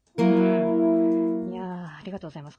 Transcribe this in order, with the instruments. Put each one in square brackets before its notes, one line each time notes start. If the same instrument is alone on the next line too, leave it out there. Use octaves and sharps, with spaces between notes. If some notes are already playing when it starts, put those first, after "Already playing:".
[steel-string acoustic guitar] F#3 A#3 A#4 [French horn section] E4